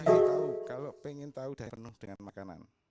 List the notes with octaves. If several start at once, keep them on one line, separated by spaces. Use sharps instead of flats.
F#4 G#4 A4 D#5 E5